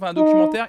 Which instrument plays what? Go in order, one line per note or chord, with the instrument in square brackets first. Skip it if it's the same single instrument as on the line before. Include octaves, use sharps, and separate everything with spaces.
[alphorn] D#4